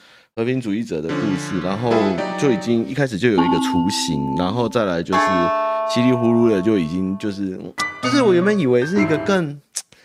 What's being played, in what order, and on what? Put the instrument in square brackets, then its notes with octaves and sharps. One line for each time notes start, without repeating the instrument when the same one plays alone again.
[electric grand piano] D3 F3 C#4
G3 E4 F4 G#4 A4 B4
F#3 D#4 G4 D5
[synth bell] C4 A5
[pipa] A3 D4 G#4 A4
[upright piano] D6 F#6 B6
B2 D#5 D#6 C#7 F7
C#5
G6
D#1 G#2 E4 E6 C7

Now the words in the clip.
和平主义者的故事，然后就已经一开始就有一个雏形，然后再来就是稀里糊涂的就已经就是就是我原本以为是一个更